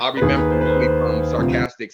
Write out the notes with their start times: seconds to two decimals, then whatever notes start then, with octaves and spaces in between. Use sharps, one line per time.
0.17 B4
0.22 D#2 D#3 G#4
0.37 B4
0.51 C5
0.61 B4
0.65 C5
0.80 C5
1.38 D2 C3 F3